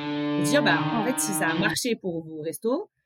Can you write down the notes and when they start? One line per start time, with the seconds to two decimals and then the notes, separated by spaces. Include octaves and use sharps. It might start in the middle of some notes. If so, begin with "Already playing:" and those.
Already playing: D3
0.71 D#3
1.49 E3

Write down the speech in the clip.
Et dire bah en fait si ça a marché pour vos restos,